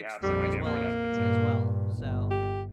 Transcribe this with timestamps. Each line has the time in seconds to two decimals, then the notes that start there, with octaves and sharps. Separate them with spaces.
0.23 A#1 F2 G3
0.66 A#3
1.13 G2 A#2
1.97 G1
2.31 G4